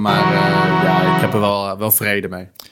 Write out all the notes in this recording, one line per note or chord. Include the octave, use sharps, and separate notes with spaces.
C#3 E3 F#3 F#4 A#5